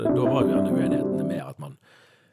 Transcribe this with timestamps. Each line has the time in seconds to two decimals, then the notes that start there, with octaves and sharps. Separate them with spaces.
0.05 E4
0.09 C3 D4 F#4
0.24 C4 E4
0.41 G3 D4
0.55 D4
0.71 C3 C4
0.91 D4
1.01 G3
1.12 C4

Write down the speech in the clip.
Da var jo gjerne uenighetene mer at man